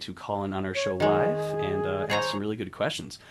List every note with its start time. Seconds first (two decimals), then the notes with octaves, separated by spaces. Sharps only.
0.75 C#5
1.00 D#3 G#3 G#4
2.10 G#4 C5 C#5 A#5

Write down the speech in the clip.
to call in on our show live and uh, ask some really good questions.